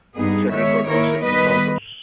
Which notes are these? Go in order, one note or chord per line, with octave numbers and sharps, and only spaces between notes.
G2 G3 B3 D#4 G#4
D#3 G#3 B3 C#5 E5
D#3 A#3 E4 A#4 C#5
D#3 G3 B3 B4 D#5